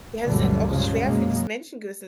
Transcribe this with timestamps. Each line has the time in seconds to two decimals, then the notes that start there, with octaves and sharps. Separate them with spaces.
0.25 C#2 F#2 A#2 D3 E3 G3
0.67 G2 A#2 C#3 F3 G#3
1.04 F#2 B2 G#3 A#3